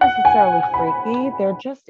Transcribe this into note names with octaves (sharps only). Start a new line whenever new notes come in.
F#5
G#5
B5